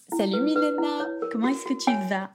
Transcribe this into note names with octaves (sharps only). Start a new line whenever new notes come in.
E4
B4
B4
E4
C#5
A#4
F#4
F#4
C#5 G#5